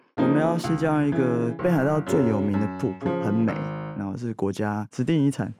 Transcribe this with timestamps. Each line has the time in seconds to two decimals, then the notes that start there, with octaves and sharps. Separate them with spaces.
0.17 C#3 F3 A#3 D#4
0.64 C#2
1.12 C#3 E3
1.59 F#1
2.07 F#2 C#3 F#3
2.54 F#2
3.01 C#3 F3
3.48 G#1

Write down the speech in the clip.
我们要西降一个北海道最有名的瀑布，很美，然后是国家指定遗产。